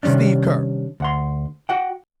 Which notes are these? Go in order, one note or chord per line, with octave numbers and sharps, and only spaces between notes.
C3 D#3 G3 C#4 D4
D2 F#5 C6
F#4 F#5 G5